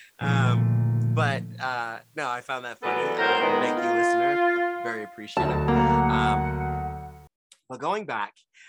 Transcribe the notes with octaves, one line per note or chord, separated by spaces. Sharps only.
A#2 D3 D#3 F3 A3
E3 F#3 G3 B3 A4 B4
A2 A#4 C5
A#2 D#3 G#3 A#3 B3
F4
D2 F#3 A5
A#3 F#5